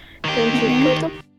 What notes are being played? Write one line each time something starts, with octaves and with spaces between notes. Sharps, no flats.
D#3 G4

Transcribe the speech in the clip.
Dan juga tuh